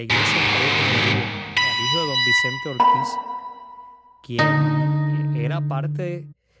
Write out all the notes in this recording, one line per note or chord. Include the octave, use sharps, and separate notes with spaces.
D#2 G#2
B5
B5
D3 D#4